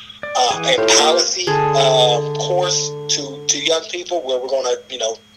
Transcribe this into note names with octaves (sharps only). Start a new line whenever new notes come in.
D5
E3 G#4
A2 F4 G4
A#3
D3 G#4 A5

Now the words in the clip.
uh, and policy um, course to, to young people where we're going to, you know,